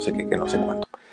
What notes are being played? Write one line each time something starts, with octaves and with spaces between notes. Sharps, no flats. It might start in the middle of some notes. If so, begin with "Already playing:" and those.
Already playing: D#4 G#4
G#3
F#4
G#3